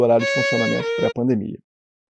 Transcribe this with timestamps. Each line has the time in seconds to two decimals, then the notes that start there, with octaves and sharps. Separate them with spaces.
0.20 C#5
0.82 A#4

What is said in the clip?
horário de funcionamento pré-pandemia.